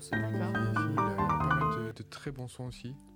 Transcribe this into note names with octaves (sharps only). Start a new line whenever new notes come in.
A2 G6 A#6
G3
A2 D#6 G6
D#3 D6 F#6
G3 A#5 D6
D#2 A5 C6
A#5 D6
D#2 C6 D#6
D6 F#6
A3 C6 D#6